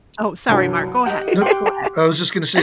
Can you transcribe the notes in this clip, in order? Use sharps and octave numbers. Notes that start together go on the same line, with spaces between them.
C2 G2 F#3
G4 D#5 F#5
F#5 G5 C6 D6